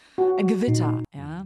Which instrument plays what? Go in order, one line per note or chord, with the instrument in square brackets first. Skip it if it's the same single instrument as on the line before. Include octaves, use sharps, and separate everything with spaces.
[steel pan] F#4
[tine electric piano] A#2 D#4